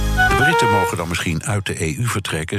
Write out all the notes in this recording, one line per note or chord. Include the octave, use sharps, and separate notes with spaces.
F#5
G4
F#5
A#4